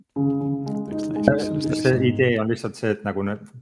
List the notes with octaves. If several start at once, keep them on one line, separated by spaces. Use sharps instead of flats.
C#3
C#3
G#3
D#4
G#3
D#4
D#4
G#2